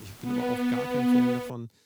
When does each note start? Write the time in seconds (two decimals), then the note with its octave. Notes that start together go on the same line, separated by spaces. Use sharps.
0.21 B3